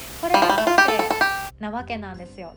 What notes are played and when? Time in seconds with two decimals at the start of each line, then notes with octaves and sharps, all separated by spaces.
0.34 G3
0.42 F3
0.49 G3
0.58 A3
0.67 F4
0.78 G4
0.88 A4
0.99 A4
1.10 A4
1.21 G4